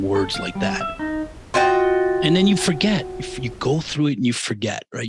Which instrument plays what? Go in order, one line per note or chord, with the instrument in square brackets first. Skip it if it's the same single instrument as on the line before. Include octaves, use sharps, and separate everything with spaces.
[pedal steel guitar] A4
F5
G3
E5
D#4
[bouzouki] F4 F#4 D#5 G5